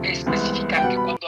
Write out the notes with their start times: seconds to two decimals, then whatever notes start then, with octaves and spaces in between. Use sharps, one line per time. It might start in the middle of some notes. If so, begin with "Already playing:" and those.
Already playing: D2 C3 F3
0.26 C2 C3 E3 G#3 B3
0.77 G5
0.82 B2 G3 B3 F#5
0.96 B5